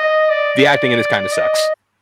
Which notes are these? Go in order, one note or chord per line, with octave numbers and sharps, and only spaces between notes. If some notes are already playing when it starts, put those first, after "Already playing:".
Already playing: D#5
D5
D#5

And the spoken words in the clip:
The acting in this kind of sucks,